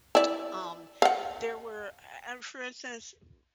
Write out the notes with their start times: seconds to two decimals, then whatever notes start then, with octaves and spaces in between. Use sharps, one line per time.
0.15 E4 D5
1.02 F5 F#5